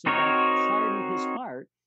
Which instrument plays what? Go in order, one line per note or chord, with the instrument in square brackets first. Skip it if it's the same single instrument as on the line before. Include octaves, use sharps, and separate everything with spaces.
[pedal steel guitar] C4 D#4 F#4 A#4 C#5